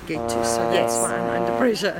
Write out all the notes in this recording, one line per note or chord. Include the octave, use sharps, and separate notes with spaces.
A#2
A#2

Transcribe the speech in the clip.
get to, so that's yes. why I'm under pressure.